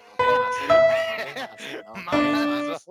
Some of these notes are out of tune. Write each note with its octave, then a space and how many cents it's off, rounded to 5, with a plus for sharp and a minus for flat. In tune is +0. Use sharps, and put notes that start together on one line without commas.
B4 +20
E5 -10
D4 -5